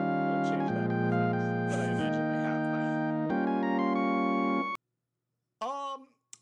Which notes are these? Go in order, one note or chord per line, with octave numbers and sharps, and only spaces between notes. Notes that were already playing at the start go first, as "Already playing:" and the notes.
Already playing: D#3 G3 C#4 F4 F5
G#5
A#2 F3 G#3 G5
G5
F5
G5
D#3 A#3 D#4
G3 A#3 C#4 F4 G5
G#5
A#5
C6
C#6